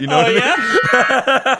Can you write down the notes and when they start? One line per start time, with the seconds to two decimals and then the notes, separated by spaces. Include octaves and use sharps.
0.22 F#6 D7 G7
0.38 D#6 F#6
0.54 E6 A6 A#6 C7
0.67 E6 F#6
0.85 C#6 E6 G6 G#6 C7 C#7
1.00 D#6 G6 G#6 D#7 F7 G7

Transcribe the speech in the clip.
You know Oh what I mean?